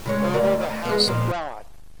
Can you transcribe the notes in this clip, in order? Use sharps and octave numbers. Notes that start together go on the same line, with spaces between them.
C#3 G#3 C#5
D2 A#4 D5
G#3 B3
A#2 F3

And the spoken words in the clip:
over the house of God.